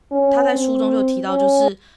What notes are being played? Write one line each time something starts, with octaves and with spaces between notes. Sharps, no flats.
C#4
C4
C#4